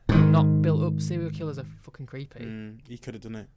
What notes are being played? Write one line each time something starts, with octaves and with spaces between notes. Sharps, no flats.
G#2 D#3